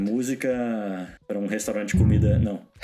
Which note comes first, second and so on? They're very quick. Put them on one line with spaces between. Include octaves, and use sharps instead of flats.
F#3 E2 A2 C3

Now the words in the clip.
música para um restaurante de comida. Não,